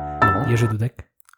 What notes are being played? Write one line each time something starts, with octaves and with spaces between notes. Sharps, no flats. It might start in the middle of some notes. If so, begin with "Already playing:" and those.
Already playing: D2
E6 A6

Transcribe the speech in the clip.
No. Jerzy Dudek,